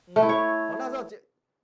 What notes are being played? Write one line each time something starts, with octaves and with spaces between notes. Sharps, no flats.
A3
E4
C#5